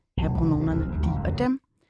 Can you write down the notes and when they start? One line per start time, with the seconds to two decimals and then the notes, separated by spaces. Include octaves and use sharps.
0.17 B1
0.34 C#2
0.49 D#3
0.60 C3
0.71 D2
0.88 D2
1.03 C#2
1.16 F#2
1.29 C#3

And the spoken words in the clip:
have pronomerne de og dem.